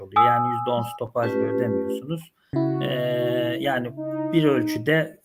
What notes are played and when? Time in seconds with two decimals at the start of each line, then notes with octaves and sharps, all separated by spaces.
0.16 G#5 D#6 E6
1.22 A3 C#4 F4 G4 B4
2.53 C#3 E4 F#4
3.97 D#4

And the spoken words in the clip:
oluyor. Yani %10 stopajla ödemiyorsunuz. Ee, yani bir ölçüde